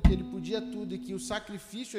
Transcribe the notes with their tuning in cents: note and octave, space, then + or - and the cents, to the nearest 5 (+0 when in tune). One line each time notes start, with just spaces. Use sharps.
B3 +15